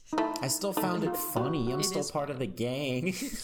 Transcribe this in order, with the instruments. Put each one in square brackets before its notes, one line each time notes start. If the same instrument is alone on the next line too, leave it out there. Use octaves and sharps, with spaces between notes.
[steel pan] D#4
[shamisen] A3 [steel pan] E4
[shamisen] A3 [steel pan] D#4
[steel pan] F4
[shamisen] G3 [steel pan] F#4
[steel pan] F#4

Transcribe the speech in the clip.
I still found it funny. I'm It still is part of the gang.